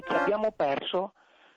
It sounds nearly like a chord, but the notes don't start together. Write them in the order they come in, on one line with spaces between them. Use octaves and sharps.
C5 F4 D4 C#4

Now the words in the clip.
che abbiamo perso